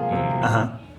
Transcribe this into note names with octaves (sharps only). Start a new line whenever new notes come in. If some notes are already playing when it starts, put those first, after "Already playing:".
Already playing: C3 F3 A#3 F4 G#4
C3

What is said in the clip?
Y, Ajá.